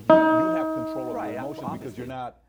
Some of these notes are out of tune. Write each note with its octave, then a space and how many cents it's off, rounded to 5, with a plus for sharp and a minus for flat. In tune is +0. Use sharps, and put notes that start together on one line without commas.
D#4 +30